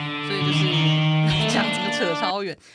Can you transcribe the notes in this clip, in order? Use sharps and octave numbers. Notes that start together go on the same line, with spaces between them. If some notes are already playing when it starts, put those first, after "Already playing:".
Already playing: D3
D3
D#3
D3
D#3
F#3
A3
A#3
D4